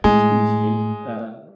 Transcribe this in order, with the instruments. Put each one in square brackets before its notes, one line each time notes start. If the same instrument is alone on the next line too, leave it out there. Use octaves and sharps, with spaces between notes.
[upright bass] A2 [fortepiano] G#3